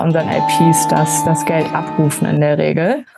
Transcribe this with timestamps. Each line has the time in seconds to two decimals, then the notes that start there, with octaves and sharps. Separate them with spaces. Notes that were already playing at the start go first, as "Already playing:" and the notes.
Already playing: G3
0.10 D3
0.20 C4
0.32 D#3 D4
0.53 D#3
0.75 A#3
0.96 D#3 D4
1.18 D#3
1.40 D#3
1.61 F#3 D#4
1.83 A3
2.04 C3
2.17 D#4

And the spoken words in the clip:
unseren LPs das, das Geld abrufen in der Regel.